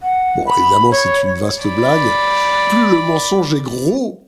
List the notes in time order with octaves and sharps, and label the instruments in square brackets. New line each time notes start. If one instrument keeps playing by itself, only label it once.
[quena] F#5
B5
C#5
[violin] D5 B5